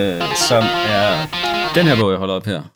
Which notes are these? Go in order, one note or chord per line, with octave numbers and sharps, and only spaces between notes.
G#3 F4
F3 G#4
D#3 F4
G#4
D#3 F4
F3
A#3
G#3
D#3
F3
G#3 F4
G#3
D#3
D#3
F3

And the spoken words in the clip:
øh, som er den her bog, jeg holder op her.